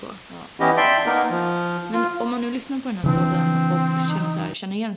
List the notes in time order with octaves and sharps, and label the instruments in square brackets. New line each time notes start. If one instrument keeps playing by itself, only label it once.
[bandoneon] E3 B3 C#4 E4 G4 D#5
D5 E5 G5 A5 C6
A#3 B3 D#4 A#4
F3
F4
[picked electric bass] C#3 E3 D4 [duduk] C4
[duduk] D#4